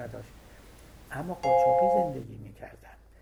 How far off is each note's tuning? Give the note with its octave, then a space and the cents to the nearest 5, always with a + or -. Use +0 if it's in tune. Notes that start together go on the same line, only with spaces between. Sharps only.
C5 +0 F5 +0 G#5 +0